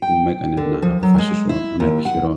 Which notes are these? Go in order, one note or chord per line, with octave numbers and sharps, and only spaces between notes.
G5
D3
F3
F#3
G#3
E4
D#2
F#5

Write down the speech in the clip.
που με έκανε να αποφασίσω να επιχειρώ,